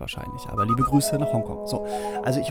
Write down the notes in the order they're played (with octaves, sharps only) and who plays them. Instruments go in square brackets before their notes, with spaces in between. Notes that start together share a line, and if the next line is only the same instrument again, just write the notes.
[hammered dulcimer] B3
F#3
[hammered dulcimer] F#3 [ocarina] D#6
[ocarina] D#6
[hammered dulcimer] G#2 [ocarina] D#6
[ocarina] G#5
[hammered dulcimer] F#3 [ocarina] E5
[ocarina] D#5
E5
[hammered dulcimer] B2
G#3
G#4
[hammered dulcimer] B3 [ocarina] F#5
[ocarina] G#5
[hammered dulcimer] F#3 [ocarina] F#5
[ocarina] E5